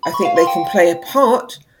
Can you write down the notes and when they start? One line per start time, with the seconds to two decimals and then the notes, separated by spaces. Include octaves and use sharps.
0.03 B5
0.14 C#6
0.25 F5
0.36 C6
0.47 G5